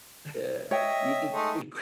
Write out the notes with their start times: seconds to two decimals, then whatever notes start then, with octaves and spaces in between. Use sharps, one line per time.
0.71 C#5 D#5 E5 G5
1.31 G#3 A3 D#4